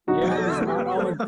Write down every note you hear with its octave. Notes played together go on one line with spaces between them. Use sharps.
E2 B2 F#3 D#4 F#4
F#4 A4
G4 B4
A4 C5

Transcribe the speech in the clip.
Yeah, not